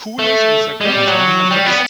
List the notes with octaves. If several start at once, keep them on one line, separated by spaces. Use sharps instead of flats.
A3
G#3
G3
F#3
G3
B3